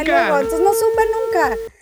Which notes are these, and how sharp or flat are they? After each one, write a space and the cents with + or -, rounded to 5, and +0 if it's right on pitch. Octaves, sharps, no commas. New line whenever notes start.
A4 +45